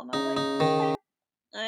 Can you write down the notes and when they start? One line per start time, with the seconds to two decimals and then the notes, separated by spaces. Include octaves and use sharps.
0.13 C#3 D#4
0.37 D#4
0.60 D#3